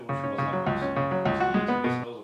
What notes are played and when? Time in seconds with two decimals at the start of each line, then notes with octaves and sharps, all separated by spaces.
0.09 C#3
0.24 C#4
0.38 C#3
0.52 F#3
0.66 C#2
0.82 C#4
0.96 C#3
1.11 F#3
1.25 C#2
1.40 F#4
1.54 G#3
1.68 B3
1.84 B2